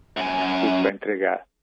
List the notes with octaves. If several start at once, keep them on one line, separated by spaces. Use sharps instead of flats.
F#2 G#5